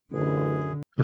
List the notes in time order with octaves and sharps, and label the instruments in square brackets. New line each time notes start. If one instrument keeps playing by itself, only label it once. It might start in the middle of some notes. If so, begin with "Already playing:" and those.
[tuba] A1 [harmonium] F#2 G#4 [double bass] D3